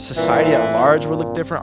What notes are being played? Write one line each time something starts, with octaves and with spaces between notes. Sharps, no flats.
A#2 E3
A#2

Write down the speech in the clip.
society at large would look different,